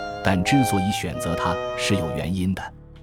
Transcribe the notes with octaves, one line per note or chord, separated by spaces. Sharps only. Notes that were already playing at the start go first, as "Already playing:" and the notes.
Already playing: G#2 F5
G5
B2 D#5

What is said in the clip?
但之所以选择他，是有原因的。